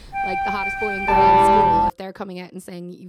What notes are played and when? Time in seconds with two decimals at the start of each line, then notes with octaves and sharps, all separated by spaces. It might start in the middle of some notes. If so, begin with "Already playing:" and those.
0.13 G5
1.08 E1 G3 A5